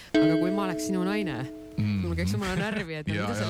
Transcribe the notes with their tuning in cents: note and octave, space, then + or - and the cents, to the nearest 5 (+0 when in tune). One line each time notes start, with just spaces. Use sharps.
D#4 +0 A4 -30 E5 +0